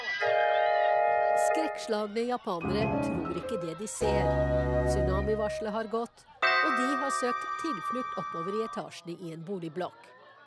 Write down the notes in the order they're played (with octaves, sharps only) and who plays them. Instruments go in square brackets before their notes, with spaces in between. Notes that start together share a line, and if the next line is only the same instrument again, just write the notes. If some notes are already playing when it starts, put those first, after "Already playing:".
[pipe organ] G#4 A#4 D5 D#5 F5 G#5
[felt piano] C#2 G#3 G4 D6 D#7
E1 F3 G#4 E5 D#7
C#4 D#4 D5
E2
E6
C5
[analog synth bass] C#2 [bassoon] B2 [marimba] B4 G#5 A#5 [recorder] D#5
[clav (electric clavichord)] F#4 C5 E5 [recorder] D6 [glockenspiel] D#6 G6 A#6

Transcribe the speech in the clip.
Skrekkslagne japanere tror ikke det de ser. Tsunamivarselet har gått, og de har søkt tilflukt oppover i etasjene i en boligblokk.